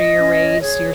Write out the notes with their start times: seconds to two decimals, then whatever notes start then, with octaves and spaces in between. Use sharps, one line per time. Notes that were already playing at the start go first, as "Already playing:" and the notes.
Already playing: D#5
0.16 C#4
0.38 C#5
0.61 G#4 C#5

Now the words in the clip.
your race, your